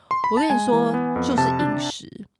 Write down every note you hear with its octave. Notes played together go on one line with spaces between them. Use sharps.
C6
B5
A5
G#3 G#5
E3
B3
F2
C3 A5
D4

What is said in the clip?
我跟你说，就是饮食。